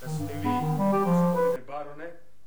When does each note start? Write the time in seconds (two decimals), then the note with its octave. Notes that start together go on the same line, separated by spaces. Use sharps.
0.06 D#3
0.19 G2
0.45 B3
0.61 D#3
0.78 G3
0.93 G4
1.06 F3
1.36 B4